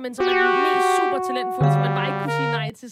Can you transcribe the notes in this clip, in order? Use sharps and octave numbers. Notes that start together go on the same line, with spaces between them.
F#4 G4
D3 G3 F5
A#4